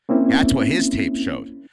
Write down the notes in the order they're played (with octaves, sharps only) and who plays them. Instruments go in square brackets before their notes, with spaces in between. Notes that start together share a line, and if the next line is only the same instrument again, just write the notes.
[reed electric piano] A#3 C4 C#4 E4